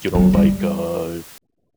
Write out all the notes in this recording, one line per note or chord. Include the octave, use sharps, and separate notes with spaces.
F#3
G3